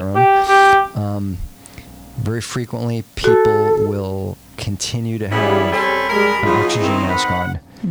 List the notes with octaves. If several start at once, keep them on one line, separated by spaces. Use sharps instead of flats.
G4
G4
F#4 A4
E3 G3 B3 C#4 E4 G#4
C4 C#4 A4 B5
G3 G#3 G#4 A#4
B2 F#3 D#4 F4 G#4
D#3 C4 E4
F#5 B5